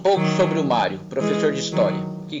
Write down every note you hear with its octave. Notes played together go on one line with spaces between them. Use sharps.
D#3 F#3
E3 G#3
D#3 F#3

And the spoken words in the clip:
pouco sobre o Mário, professor de história, que